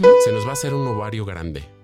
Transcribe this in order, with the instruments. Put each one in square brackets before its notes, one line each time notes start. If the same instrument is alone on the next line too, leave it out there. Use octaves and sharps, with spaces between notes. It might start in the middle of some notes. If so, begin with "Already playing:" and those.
[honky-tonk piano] B4